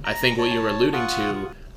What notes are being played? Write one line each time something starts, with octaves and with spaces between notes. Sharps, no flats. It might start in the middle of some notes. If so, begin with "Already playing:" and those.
A#5
C#5 A5
F4 F#5 C#6 D#6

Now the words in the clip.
i think what you were alluding to